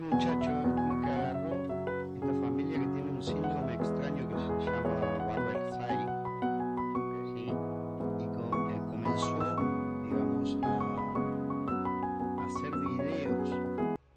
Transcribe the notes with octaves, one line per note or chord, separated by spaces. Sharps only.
E2 B2 F#3 B3 G#5
B5
E5
F#5
E2 B2 F#3 B3
G#5
C#6
G#5
F#2 C#3 F#3 F#5
E5
C#5
F#2 C#3 F#3 E5
B4
F#2 C#3 F#3 G#4
F#2 C#3 F#3
E2 E3 G#3
F#5
E5
E2 E3 G#3
E2 E3 G#3
G#4
B4
E2 E3 G#3 C#5
C#5
F#5
B2 F#3 B3 B4
C#5
F#5
B2 F#3 B3 G#5
F#5
B5
B2 F#3 B3 F#5
G#5
B5
B2 F#3 B3 C#6
G#2 E3 G#3 B3
G#2 E3 G#3 B3
G#2 E3 G#3 B3 C#6
G#2 E3 G#3 B3 B5
C#6
E6
F#2 C#3 G#3 B3 C#6
F#2 C#3 G#3 B3
F#2 C#3 G#3 B3 G#5
C#6
B5
F#2 C#3 G#3 B3 C#6
C#6
F#2 F#3 B3 E6
B5
G#5
F#2 F#3 B3 G#5
B5
C#6
F#2 F#3 B3 E6
C#6
C#5
C#5
F#2 F#3 B3 B4
G#4
B4
B4
E3 G#3 B3 G#4